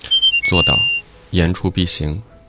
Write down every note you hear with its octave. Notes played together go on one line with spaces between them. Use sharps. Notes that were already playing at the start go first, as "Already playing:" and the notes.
G7
G7
F7
C#7
F7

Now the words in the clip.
做到言出必行。